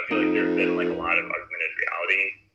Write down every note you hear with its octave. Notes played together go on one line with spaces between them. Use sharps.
F2 D#4